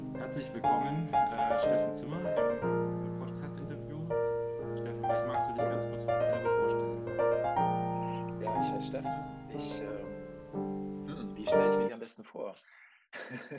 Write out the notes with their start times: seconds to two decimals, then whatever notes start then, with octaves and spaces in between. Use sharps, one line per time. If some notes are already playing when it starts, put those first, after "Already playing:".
Already playing: C3 D#3 G#3
0.15 C5
0.64 D3 G#3 F5 G#5
1.13 F5 G#5
1.38 F5 G#5
1.50 D5 F5
1.63 D3 G#3 C5 D#5
2.12 C5
2.24 C5 D#5
2.37 A#4 D5
2.50 C5
2.62 A#2 F3 G#3 A#4
3.61 A#2 G#3
4.10 A#4 D5
4.59 A#2 G#3
5.03 G5
5.09 D5 F5
5.34 F5 G#5
5.58 A#2 G#3 D5 F5
6.08 D5 F5
6.20 C5 D#5
6.33 C5
6.45 A#4
6.57 A#2 G#3
7.07 C5
7.19 A#4 D5
7.31 C5 D#5
7.44 F5 G#5
7.56 A#2 F3 G#3 G5 A#5
8.47 A#5
8.55 C3 D#3 G#3 F5 G#5
9.04 F5 G#5
9.54 D3 G#3
9.71 C5
9.88 C5
10.04 C5
10.53 D3 G3
11.47 D#5
11.52 D3 G3 A#4 D5